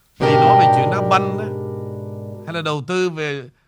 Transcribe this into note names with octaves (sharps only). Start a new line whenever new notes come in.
G#2 B2 D4 G4 A#4 G5